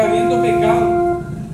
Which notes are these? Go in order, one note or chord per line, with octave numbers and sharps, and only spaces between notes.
F4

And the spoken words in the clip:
habiendo pecado,